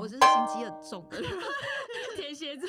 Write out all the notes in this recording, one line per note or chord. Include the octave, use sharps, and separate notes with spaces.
D#3 D5 G5 C6